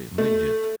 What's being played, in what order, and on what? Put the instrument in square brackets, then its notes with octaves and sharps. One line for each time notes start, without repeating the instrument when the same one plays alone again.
[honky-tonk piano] A3